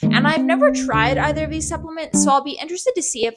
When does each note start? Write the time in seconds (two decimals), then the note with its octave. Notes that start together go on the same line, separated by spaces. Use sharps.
0.03 D#3 G#3 A#3
0.37 C4
0.92 F1 D2 D3
2.14 G3 D4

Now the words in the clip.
And I've never tried either of these supplements, so I'll be interested to see if